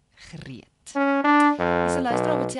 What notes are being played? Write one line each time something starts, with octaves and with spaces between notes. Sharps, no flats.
C#4
D4
F2
B1